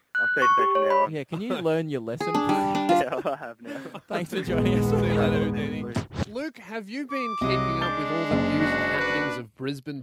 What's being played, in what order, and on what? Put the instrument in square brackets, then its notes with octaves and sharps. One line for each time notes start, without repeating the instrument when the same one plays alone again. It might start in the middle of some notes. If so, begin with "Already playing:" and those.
[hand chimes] F#6
C#6
G4
C#5
B5
[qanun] G#4
D4
G3
D4
F4
[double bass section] A#1 D#2 G#2 G#3 B3
[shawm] D6
[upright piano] C2 [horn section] F#3 G#3 D#5
[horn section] G#3 D4 [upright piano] G6 A6 G7
[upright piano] F#1
[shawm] F#4
[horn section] D4 B4